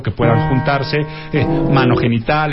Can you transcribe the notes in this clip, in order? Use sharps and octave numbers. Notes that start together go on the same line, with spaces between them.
D#3
D#3
E3
C#3
D#3
E3
F#3